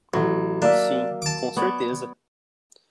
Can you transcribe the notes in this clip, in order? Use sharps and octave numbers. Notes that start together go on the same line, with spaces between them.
A1 F#3
A#3 D4 E5
A5 D6
B3 C#5 D5